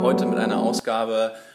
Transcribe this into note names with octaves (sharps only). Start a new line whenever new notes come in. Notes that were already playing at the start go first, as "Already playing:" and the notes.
Already playing: F#3 A3
G3 B3
A3 C4